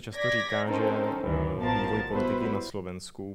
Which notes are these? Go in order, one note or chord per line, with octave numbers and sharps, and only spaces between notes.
D5 G#6 A#6 B6
C4 C#4 D#4 A4 A#4 C5
D2 D#3 E3
A1 B2 F3 A#4 A5 A6
G3 B3 E4 F#4 B4 C5